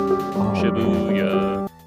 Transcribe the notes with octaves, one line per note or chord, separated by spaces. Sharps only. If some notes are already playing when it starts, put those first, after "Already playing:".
Already playing: G3 C#4 G4
G4
G3
G3
G3
G3
G4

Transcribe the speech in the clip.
Oh man, Shibuya.